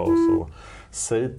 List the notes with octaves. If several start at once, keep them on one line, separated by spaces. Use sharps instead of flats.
E4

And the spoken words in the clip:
av så säg